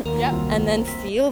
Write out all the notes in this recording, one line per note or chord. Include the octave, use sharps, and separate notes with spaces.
D#2 F#3 A#3 F4 A#4
C2 C4 F4
C4 B6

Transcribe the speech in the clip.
Yep. and then feel